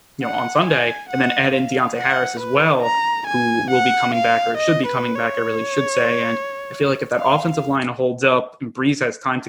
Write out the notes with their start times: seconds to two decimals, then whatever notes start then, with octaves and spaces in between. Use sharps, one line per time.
0.22 F#5
0.66 G#5
1.09 F#5
1.53 F5
1.97 F#5
2.40 B4
2.83 A#5
3.27 G#5
3.71 F#5
4.14 F5
4.58 D#5
4.86 B4
5.16 C#5
7.19 F5